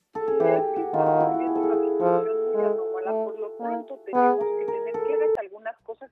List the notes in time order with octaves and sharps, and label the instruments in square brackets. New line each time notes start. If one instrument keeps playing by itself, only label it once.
[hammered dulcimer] A4
G#4
[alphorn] E3 [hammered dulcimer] G4
[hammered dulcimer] G4
F#4
[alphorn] D#3 [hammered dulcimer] F4
[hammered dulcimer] F#4
E4
F#4
G#4
A4
G#4
G#4
[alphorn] F3 [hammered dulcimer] A4
[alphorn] G#3
A3
A#3
[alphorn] B3 [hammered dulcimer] G#4
[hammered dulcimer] A#4
A#4
A4